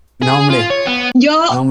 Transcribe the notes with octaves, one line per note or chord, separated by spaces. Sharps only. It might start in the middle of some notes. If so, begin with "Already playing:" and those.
G#4
F4
C#5
B3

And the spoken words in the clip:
no, hombre. Yo